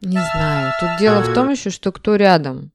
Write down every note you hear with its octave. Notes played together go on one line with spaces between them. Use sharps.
E5 A5 E6 F6
A#2 F#4 A4 G#6